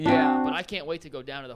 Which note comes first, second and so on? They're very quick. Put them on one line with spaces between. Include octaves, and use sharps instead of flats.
D4 C4 F#4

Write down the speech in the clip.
Yeah. But I can't wait to go down to the.